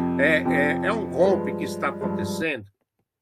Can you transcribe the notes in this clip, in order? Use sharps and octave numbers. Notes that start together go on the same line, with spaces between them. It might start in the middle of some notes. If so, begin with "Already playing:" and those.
Already playing: F2 C3 F3 C4
F2 C3 F3 C4 G4
G2 F3 G#3 B4
G2 F3 G#3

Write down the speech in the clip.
É, é, é um golpe que está acontecendo